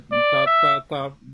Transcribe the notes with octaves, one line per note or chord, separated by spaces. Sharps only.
D5
E5